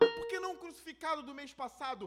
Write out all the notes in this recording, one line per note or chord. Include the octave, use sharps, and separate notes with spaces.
A#4